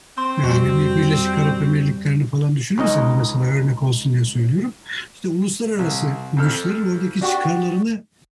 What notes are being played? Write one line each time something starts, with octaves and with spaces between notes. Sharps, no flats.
C4 C6
F2 G3 F#4
C#2 C#4 D#4 D#5
C2
F2 A4 F6
D4 F#4 G4 C#6